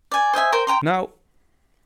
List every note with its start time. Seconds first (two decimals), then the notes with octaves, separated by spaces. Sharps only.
0.12 D5 G#5
0.33 C5 D#5 E5 G#5
0.52 A#4 C5 G5 C6
0.67 G5 G#5 A#5 C6